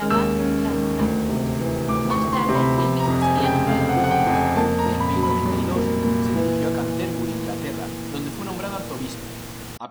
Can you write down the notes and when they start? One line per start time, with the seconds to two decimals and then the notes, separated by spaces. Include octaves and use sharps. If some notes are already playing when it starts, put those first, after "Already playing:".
Already playing: D#3 G#3 C#4 F6
0.10 D#2 E6
0.40 C#4
0.69 D#3
0.99 D2
1.29 C3
1.59 E3
1.88 D2 D6
2.10 C#6
2.18 D2
2.33 C6
2.49 C3
2.55 B5
2.78 F3 B5
3.00 A#5
3.07 F2
3.22 G#5
3.37 C#3
3.44 G5
3.67 F1 F5
3.89 F#5
3.96 F3
4.04 F#5
4.11 G5
4.27 F2
4.33 G#5
4.56 A#3 A5
4.79 A#5
4.86 A#2
5.00 B5
5.15 F#3
5.23 B5
5.46 C2
5.75 A#3
6.04 A#2
6.35 E3